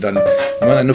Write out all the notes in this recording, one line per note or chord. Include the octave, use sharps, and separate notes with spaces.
D5
C#5
D5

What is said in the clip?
dann, wenn man eine